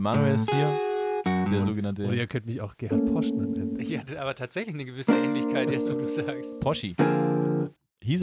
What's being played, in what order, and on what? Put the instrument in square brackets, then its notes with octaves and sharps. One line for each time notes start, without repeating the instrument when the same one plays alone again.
[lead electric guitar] A2
F#4 G#4
F#2 F#4
G2
[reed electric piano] A3 A#3 C#4 A4
[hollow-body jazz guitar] A#3 D4 A#4 C5
D3 F3 A#3 C4 G#4